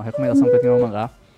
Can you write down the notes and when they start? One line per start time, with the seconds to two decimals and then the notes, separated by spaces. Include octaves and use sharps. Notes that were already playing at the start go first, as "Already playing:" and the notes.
0.14 D5
0.31 C#4
0.44 B4
0.62 B4